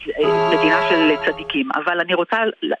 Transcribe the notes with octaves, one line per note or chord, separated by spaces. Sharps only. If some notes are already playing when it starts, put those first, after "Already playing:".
E3 E4 G#4 C#5 F5 A5 D#6 F6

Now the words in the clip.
מדינה של צדיקים, אבל אני רוצה